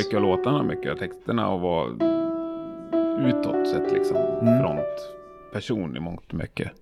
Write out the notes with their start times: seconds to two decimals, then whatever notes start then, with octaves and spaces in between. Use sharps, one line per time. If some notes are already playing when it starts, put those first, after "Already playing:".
Already playing: G4
0.17 F#4
2.00 E4
2.93 E4
3.24 D4
3.53 F#4
3.84 G4
4.15 E5
4.46 E5
4.77 D5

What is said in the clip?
mycket av låtarna, mycket av texterna och var utåt sett liksom Mm. frontperson i mångt och mycket.